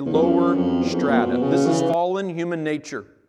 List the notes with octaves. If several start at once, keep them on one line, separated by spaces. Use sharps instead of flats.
E2
F2
F#2
F2
E2
F2
A#2
B2
C#3
E3